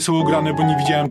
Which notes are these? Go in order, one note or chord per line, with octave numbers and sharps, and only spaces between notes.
F#2 D#3 F#3 A5
G#5
F#5
G#5
F#5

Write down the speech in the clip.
są ugrane, bo nie widziałem